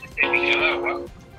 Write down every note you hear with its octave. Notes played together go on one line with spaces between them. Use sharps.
C#4 F4 A4 B4 C#5 A#5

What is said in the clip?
en Nicaragua